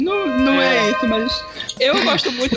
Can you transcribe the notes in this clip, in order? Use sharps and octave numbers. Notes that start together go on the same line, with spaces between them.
C5 D#5